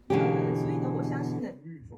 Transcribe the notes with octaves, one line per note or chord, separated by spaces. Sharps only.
B2 D3 E3 G#3 C#4 G4